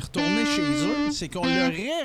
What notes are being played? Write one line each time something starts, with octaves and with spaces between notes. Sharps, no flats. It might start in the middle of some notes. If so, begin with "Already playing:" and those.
D4
C4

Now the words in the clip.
retourné chez eux, c'est qu'on l'aurait